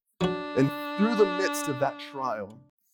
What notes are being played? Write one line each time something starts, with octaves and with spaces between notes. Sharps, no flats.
F#3 D4 F#4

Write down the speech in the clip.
And through the midst of that trial,